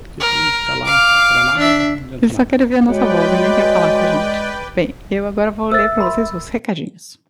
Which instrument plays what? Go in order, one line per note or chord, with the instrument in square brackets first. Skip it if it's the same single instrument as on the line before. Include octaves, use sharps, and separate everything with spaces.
[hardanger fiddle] A#4
F5 D6
D4 E5
[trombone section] G#3 [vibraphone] F#4 C#5 [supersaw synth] B4 D5 G5
[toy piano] A#4 C5 [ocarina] E5 [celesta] E6 A6
[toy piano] A#4 B5 C6